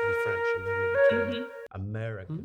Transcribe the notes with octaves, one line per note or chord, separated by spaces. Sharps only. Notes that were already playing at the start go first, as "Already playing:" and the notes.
Already playing: A#4
A#4
C#5
A#4